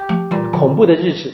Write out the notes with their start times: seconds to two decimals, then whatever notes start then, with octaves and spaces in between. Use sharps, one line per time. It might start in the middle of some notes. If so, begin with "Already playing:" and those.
Already playing: G4
0.09 F3 A3
0.31 A#2 E3 G3
0.53 D3 F3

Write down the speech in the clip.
恐怖的日子？